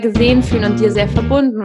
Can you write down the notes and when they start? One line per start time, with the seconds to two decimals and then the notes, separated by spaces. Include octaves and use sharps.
0.15 D1 G#2 A3
0.27 C2 B2 D#3
0.50 F2 G#2 G3 A3
0.64 A#2 A#3
0.95 B1 D3
1.16 D#2 A#3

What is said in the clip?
gesehen fühlen und dir sehr verbunden,